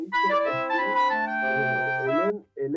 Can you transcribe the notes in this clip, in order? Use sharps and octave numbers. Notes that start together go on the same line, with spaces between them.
E4 B5
D5
D5
C4 E5
A5
D4 B5
B5
A3 A5
G5
C3
C3
E4 E5